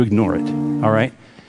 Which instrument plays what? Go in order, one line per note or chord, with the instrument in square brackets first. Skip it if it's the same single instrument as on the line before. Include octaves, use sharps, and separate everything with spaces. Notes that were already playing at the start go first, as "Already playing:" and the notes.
[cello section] D3 A#3 [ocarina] D4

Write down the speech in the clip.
ignore it. All right?